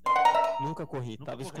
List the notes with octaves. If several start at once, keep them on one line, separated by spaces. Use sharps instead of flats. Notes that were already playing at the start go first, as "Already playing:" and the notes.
C6
F#5
A#5
E5
A#5